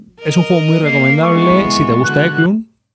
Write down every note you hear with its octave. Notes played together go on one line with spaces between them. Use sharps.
A#4 D#5
A#3 A#4 C7
E3 G#3 B3 C#6
D3 F#4 F#6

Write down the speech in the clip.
es un juego muy recomendable si te gusta Eklund.